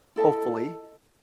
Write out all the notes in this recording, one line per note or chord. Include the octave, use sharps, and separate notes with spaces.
E4 A4 D#5 A5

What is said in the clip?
hopefully.